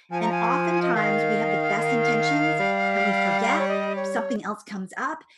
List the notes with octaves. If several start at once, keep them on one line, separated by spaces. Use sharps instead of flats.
F3 G#5
A#5
G#5
D#5
D#3 F5
D#3
G3
F5
C#5
D#5
C#5